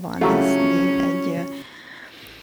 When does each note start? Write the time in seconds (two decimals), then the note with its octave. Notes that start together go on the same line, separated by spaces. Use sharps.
0.21 C#3 F#3 G3 A3 C#4 E4 F4